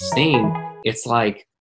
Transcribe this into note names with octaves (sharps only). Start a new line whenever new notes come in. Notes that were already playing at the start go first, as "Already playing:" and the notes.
Already playing: F#2 C#5
E3 A#4
G#4 B4
E3
G#4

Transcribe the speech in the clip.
seen. It's like,